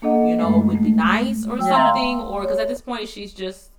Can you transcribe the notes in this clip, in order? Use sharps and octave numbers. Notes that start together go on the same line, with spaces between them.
A#3 D4 A4 D#5 F#5
F#2 G#3 A3
A3
G5 E6
E5 F5 A#5 C6 E6
C#5